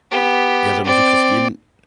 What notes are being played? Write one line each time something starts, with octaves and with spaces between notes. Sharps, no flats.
B3 G4
C4 D5